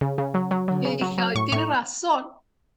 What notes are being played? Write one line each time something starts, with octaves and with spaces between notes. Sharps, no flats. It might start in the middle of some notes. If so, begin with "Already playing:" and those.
C#3
C#3
F#3
F#3
F#3
C#3
F#3
F#3
A2 C#6
A2 C#6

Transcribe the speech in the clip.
Mm. Y dije, ay, tiene razón.